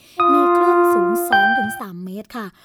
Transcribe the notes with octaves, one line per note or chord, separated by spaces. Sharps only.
F4 D#6
G5 G6